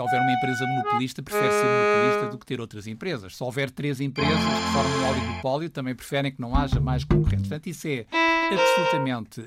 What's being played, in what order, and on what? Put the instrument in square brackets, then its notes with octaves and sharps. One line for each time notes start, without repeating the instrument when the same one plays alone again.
[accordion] F#5
G#4
[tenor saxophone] G#3
[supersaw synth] F2 A3 G#5 C6 D7
[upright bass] C4
D2 C#3
D#3 F4
G2
[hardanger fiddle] E4
A#4 C5